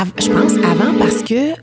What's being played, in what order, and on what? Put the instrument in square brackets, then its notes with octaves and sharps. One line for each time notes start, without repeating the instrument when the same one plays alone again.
[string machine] G#3 A#3 D4 G#4 A4 B4